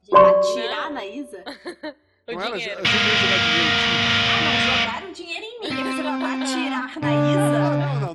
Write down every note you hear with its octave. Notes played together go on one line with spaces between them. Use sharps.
F#4 G4 D5 C6 C#6
G#3 A#3
C4
C#3 D4